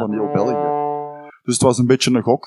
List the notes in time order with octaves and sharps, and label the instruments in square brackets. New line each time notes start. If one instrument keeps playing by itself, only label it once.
[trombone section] D3